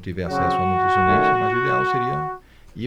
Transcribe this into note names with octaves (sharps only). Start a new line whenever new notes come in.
C#3 F#3 C4 F#4
D#3 A3 C#4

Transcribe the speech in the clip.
tiver acesso a nutricionista, mas o ideal seria ir